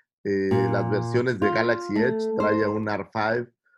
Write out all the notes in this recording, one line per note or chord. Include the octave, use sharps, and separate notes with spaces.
A#2
F4
A3
C5